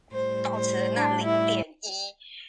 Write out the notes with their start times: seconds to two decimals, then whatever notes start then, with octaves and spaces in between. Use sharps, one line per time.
0.12 A2 G3 C5
0.54 C5
0.96 D4
1.24 E4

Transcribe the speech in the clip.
抱持了那零点一